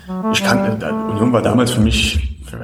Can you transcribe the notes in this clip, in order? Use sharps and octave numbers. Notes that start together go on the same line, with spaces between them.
F#3
A3
G3
A3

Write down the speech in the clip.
Ich kann, äh, Union war damals für mich,